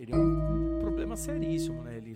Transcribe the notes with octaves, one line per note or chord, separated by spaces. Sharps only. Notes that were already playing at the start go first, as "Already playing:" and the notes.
A1 D#3 E4 D#5